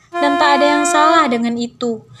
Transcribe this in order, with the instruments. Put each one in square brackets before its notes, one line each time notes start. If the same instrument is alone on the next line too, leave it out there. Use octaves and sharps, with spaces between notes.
[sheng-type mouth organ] F4